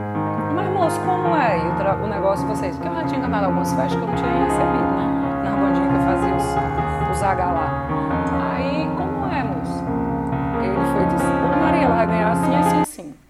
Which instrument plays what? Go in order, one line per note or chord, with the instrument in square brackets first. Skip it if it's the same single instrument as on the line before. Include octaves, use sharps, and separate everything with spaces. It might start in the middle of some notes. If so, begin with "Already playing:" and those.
Already playing: [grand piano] G#2 G#4
D#3
D#4
G#2
D#3 G#4
D#3 F4
D#3 F4
F3 A#4
D#2
D#2
D#2
F3
C#3
F2
F3
C#3
F2
F3
C#3
F3 A#4
G#4
C#2
F4
F3
G#4
D#4
C#3 F4
C#2
C#3
C#2 C#4
C#2
C#4
F3
C#2 F4
F4
C#2
G#4
C#2
G#4
D#2 G#4
D#2 G#4
D#2 G#4
D#2
C#3
C#4
C#3
D#3 C#4
F2 D#4
F2 C#4
F2
D#3
F2
C#2
C#2
F3
C#2 A#3
C#3
C#2
C#3 A#3
F3 C#4
F2 D#4
F3 C#4
F3
F4
F2 D#4
C#4
D#4
F2 F4
F3
G#4
C#3
D#4
F3 F4
G#4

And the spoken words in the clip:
mas moço, como é o, o, negócio de vocês? Porque eu já tinha cantado algumas festas que eu não tinha nem recebido, né? Uhum. Na bandinha que eu fazia os, os H lá. Uhum. Aí, como é, moço? Aí ele foi e disse, Dona Maria, ela vai ganhar assim, assim, assim.